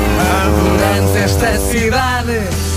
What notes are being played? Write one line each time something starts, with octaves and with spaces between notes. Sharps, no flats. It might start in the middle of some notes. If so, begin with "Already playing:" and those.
Already playing: G#2
G#2
G2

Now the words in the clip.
Adoramos esta cidade.